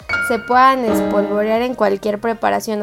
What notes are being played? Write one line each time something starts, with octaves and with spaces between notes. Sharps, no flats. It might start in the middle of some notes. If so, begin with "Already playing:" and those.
F6 C#7
G3 D#4 G#4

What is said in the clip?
se puedan espolvorear en cualquier preparación.